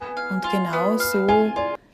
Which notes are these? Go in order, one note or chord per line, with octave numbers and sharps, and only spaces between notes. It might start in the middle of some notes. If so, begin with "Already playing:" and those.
Already playing: B3 G#5
F5
F4
B3
F5
F4 G#5
F4 D5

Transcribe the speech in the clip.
Und genau so